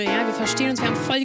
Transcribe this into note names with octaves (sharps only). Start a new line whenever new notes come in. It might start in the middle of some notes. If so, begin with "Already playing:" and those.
C#4 E4 F4 A4 B4
A#2 E4 G#4 F6 C7
G#2 B2 D3 E3 B3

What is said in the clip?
ja. Wir verstehen uns, wir haben voll